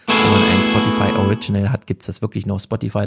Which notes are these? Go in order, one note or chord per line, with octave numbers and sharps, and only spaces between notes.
A3 B3 E4 F#4 G#4 A4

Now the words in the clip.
Wenn man ein Spotify Original hat, gibt's das wirklich noch auf Spotify.